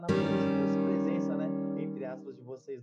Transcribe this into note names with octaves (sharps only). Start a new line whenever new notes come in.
D#3 G3 C#4